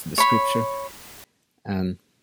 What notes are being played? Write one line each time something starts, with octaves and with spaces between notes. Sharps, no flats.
C#5 B5